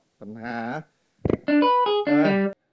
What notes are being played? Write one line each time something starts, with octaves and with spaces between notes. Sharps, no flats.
D4
B4
G#4
D4
G3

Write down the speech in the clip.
ปัญหาใช่ไหม